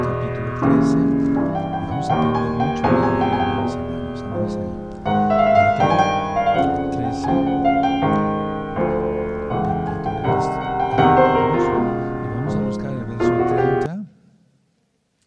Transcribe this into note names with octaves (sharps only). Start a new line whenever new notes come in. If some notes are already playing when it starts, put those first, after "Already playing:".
Already playing: E2 B2
D#2 C#3 E3
G2 E3 G#5
G5
G5
F#5
D#2 D#3 G5
G#5
G5
E2 C3 F3 G#5
G#5
G5
G#5
G5
E2 B2
G#2 F3
G#2 D#3 F#5
E5
F5
E5
F5
G2 D#3 G5
G#5
G5
F5
F5
F2 C#3 F3 F#5
F#5
G5
G#5
D2 C#3 F3 G5
F#5
F5
G5
G#2 D#3
D2 D3 F3
C#2 C#3 E3 F#5
G5
G#5
G5
C2 C3 D#3 F#5
F#5
G5
G5
E2 C3 D#3 F#5
C5
A#4
F4
C#2 B2
G#2 F3
E2 B2 F4
F#4
G#4
G4